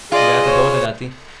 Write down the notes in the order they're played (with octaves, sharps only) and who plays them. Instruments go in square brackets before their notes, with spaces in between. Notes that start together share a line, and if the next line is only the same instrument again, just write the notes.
[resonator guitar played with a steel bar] F4 [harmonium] G#4 [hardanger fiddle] D5 D#5
[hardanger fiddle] C5 [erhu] C#5